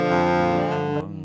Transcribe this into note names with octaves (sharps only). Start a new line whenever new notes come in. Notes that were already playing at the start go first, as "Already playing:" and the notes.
Already playing: D3 F3
F2
D3
D3
D3